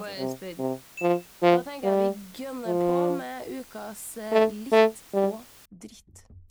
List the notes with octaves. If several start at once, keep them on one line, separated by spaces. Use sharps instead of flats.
C3
C3
F3
F3
G3
F3
A3
A3
G3